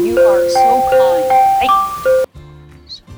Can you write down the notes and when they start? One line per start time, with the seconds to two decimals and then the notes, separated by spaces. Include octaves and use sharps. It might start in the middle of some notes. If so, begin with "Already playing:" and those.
Already playing: F4
0.17 C5
0.55 G5
0.92 C5
1.30 G5
1.69 D6
2.06 C5